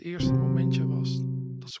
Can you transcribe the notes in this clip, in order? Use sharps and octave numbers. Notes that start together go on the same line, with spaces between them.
C3 F#3